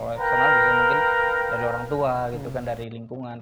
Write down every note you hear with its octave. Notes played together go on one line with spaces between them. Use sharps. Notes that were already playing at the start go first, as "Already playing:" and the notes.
A#4 B4 F5 G5 A#5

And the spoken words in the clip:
Kalau eksternal bisa mungkin dari orang tua gitu kan dari lingkungan.